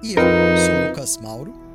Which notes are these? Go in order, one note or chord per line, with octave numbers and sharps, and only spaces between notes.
F2 C4 D#4 F4 A#4 B4